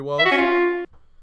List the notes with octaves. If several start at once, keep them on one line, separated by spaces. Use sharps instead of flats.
E5
F#4
C#4
F4